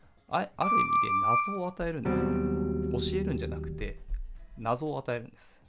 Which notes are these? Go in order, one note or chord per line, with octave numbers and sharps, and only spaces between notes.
D6
D#2 B2 F#3 G3 C4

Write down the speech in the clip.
あ、ある意味で謎を与えるんですね。教えるんじゃなくて、謎を与えるんです。